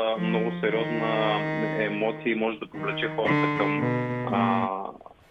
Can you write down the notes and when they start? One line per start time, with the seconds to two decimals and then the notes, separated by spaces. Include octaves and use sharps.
0.14 F3
0.67 D#3
2.74 D#3
3.27 D3
3.79 B2
4.31 A#2